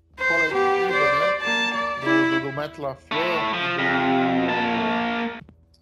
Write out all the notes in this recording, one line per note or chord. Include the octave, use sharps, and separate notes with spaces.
C5
B3 G4
C5 D5
A#3 A5
D5
E4
A3 E4
F3
F2
A#3 A5